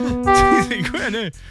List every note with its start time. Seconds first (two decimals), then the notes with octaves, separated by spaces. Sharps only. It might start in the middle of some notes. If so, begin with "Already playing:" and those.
Already playing: B3
0.27 G4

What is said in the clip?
C'est quoi, là?